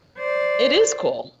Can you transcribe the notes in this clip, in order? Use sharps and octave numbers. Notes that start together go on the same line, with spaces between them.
C5 D5